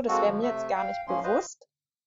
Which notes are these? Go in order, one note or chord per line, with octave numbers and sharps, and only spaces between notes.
G#3 A#3 C4 F#4 A4
D2 F3
C3 A3 E5
F5 G5
G#2 F3 A#3 C#4 C6
F4 B4 C5 D#5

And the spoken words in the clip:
Das wäre mir jetzt gar nicht bewusst.